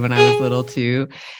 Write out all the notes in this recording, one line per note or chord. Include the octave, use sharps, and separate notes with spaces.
G#4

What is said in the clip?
when I was little too.